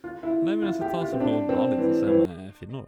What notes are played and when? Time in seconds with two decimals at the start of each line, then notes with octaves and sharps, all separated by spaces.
0.04 F4
0.23 E4
0.62 F4
0.81 G4
1.01 F4
1.12 C4
1.20 D4
1.49 C4
1.78 E3
2.07 E3